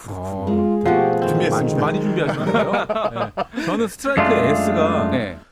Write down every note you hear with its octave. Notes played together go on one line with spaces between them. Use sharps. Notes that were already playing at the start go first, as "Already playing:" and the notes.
G#3 F4 G#4
B2 F3 A3 C4 F#4 G4
D#3 C4
G#3
G3 G4 A#4
F#2 G#3 A3 D4 F4